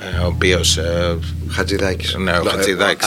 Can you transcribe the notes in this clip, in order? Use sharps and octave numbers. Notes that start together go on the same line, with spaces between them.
E2 G2 A#2 D3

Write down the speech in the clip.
ο οποίος. Ε, Χατζηδάκης. Ναι, ο Χατζηδάκης.